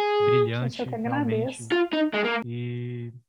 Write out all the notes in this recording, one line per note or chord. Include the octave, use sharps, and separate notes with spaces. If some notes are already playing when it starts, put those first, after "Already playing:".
Already playing: G#4
F4
D#4
G#3
A#3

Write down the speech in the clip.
brilhante, Gente, eu que realmente. E